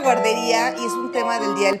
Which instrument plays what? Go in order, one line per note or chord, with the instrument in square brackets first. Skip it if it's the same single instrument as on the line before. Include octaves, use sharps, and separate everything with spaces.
[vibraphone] F#3 B4 D5 E5 A5 E6
E4 D#5 F#5
F4 C6
C#5 F5 F#5 A#5 C6 D6
C#4 G#4 A#5 D#6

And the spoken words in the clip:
guardería y es un tema del Día del